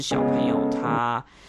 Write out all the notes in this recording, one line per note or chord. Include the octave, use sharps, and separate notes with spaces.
C#3 G#3 B3 G#4
A4
D#3 G#3 B3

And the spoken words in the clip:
小朋友他